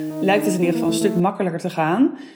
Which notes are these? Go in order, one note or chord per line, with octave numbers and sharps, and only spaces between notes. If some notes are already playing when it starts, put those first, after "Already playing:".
Already playing: D#3
D#4
D4
D#4
E3 C4
A#3
A3
A3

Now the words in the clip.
lijkt het in ieder geval een stuk makkelijker te gaan.